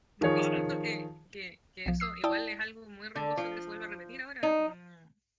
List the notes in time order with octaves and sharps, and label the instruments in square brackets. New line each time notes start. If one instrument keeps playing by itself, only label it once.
[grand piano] D#3 F3 G#4 C#5
[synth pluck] B1 F3
D#6 E6 C7
E4 D5 G5 A5 D#6
[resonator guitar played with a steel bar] D3
F3
D#4